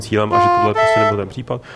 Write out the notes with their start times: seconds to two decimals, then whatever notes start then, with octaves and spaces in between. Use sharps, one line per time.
0.32 F4
0.75 A4 E5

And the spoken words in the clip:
cílem a že tohle prostě nebyl ten případ.